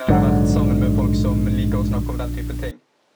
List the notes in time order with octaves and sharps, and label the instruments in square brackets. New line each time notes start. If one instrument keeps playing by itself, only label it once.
[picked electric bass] A#1 D3 F#3 [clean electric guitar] G#2